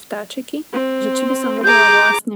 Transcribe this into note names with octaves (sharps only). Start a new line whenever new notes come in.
C4
G#4 A#5 D6 G6